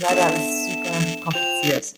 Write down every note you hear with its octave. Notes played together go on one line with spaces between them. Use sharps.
B3 D4 A4 E5 A5 E7
F4 C5 G5 F7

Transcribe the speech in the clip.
leider alles super kompliziert